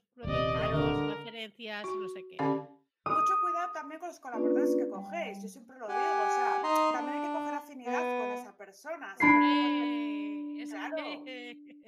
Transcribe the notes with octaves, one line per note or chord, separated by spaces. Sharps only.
D#1 C3 D5 D#5
D3 A#4
F#4
D3 C#4 G4 D5 F5 B5
D#6
A#3 C#4 D4 F4 B4 D5
G3
G4 F#5 G#5
D#4 D#5 A#5 C6
D4
B3
D4 B5 G#6 C7